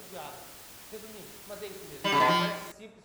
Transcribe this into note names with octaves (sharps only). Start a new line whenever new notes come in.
G3
C#3
B2
F3